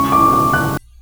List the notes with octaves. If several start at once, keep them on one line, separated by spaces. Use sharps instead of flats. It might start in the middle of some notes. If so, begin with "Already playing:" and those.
Already playing: C#3 G#3 C#6
D6
D6
F#6